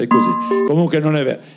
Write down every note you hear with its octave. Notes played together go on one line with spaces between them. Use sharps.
A#3 C6
G4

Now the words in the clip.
È così. Comunque non è vero.